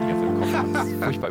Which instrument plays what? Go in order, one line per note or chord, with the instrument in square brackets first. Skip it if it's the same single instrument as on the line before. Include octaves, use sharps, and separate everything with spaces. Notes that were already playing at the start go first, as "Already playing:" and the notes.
Already playing: [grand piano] A3 F4
F3
G2